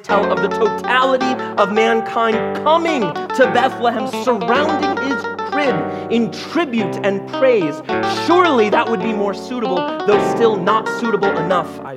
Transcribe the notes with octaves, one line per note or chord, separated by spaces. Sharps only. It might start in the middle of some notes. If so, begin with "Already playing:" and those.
F#2 F#3 A3 A#4
C5
A#4
A4
A4
G4
F#4
A2 F#3 A3 G4
A4
A#4
G4
G2 D3 G3
F#4
D4
F#4
A4
A2 F#3 A3 G4
G4
F#4
C4
A3
A#3
A#3
G4
G2 F#3 A3 F#4
G4
G4
A#4
A#4
A#4
A4
G4
G2 D#3 F#3 F#4
C2 C3 G3
D#4
D#4
A2 F#3 A3 F#4
G4
A4
G4
A4
F#4
D#4
F#4
F#2 F#3 A3
C4
D4
D#4
F#4
C2 C3 D#3 F#3 A3 G4
A4
A#4
A#4
F#2 D3 A3 A#4
A4
G4